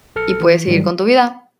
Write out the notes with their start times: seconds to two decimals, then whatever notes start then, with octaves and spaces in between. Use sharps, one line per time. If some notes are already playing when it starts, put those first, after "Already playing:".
0.16 A#1 A4 F6 C#7
0.40 E3
0.67 G#2 D#3 F#3 G3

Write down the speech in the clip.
y puedes seguir con tu vida.